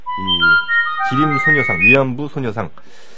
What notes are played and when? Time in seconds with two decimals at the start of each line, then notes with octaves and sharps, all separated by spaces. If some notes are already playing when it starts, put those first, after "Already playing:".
0.07 B5
0.27 G7
0.41 F6
0.69 A#6
0.85 D#6
0.99 G5
1.12 D#6
1.30 C7
1.44 A#6
1.56 C#7
1.80 D#7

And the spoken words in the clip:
이 기림 소녀상 위안부 소녀상